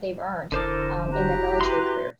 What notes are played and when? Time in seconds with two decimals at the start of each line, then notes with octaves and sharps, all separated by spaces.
0.52 F1 D3 E4 A4 A#4 C5 D6
1.12 E4 F#4 G4 A#5 F#6
1.61 B4 C6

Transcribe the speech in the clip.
they've earned. Um, in their military career.